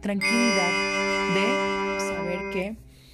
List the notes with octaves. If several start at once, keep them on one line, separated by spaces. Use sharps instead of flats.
G3 D4 C7 C#7 D#7